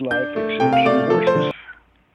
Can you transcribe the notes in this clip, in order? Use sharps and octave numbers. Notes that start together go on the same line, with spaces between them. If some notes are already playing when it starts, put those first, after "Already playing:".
D4 G6
A3
C3 G5
F5
A3 D5
F3 A4
C5
D3